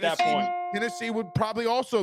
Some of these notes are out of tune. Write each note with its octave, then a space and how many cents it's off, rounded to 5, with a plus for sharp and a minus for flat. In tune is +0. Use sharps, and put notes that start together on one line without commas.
F4 +25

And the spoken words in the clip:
Tennessee, point. Tennessee would probably also